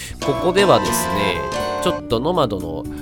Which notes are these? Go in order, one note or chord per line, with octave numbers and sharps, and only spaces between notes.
G2 A#2 E4 C#6
B3 E4 C5 A5 B5
F3 A#3 E4
C5
A3 D4 F#5